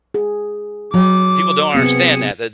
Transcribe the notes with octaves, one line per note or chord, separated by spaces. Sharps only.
G#4
F#3 D6
C3 B3 C4 G#4 C#7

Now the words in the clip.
And people don't understand that.